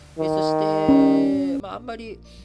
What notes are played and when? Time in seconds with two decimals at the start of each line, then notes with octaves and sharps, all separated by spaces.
0.19 D#3
0.89 C#4